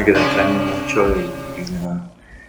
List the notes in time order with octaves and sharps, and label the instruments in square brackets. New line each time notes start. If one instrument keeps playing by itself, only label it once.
[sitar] C3 C#4 D4